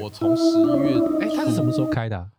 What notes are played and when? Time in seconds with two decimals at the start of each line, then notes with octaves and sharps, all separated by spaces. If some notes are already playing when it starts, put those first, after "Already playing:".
0.21 E4
0.64 D4
0.74 C#4
0.85 D4
0.95 E4
1.06 D#4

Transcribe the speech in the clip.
我从十一月，哎，它是什么时候开的？